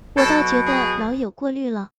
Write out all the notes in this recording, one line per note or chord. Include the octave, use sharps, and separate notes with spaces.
B2 F#3 A4
G#4